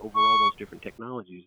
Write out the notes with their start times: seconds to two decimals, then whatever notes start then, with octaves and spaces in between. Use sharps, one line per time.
0.15 C#6